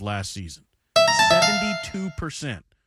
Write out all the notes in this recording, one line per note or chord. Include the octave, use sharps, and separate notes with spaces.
E5
A#5
A5
E5
F5